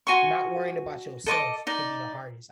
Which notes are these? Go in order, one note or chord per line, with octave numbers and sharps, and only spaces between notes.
F#4 G#5 C6 C#6
A4 D#5 C#6 D6
D#4 D5